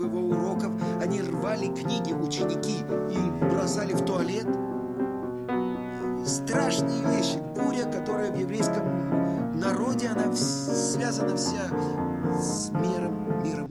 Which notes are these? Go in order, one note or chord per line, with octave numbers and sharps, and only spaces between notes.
A2
F3 A3
A2
F3 A3
C3
F3 A#3
C3
F3 A#3
D3
F#3 A3 D4
D3
F#3 A3 D4
E2
C3 F3 A3 C#4
E2
C3 F3 A3 C#4
B2
G3 C4
B2
G3 C4
B2
F#3 B3
B2
F#3 B3
C#3
F3 A#3 C#4 E4
C#3
F3 A#3 C#4 E4
D#3
G#3 B3
D#3
G#3 B3
C#3
F3 G#3 C#4 E4
C#3
F3 G#3 C#4 E4
A#2
F#3 B3 D4
A#2
F#3 B3 D4
C#3
F#3 A#3 D4
C#3
F#3 A#3 D4
F2
D3 F3 A#3
F2
D3 F3 A#3
G#2
F3 A3
G#2
F3 A3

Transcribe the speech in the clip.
его уроков, они рвали книги, ученики, и бросали в туалет. Страшные вещи. Буря, которая в еврейском народе, она связана вся с миром, миром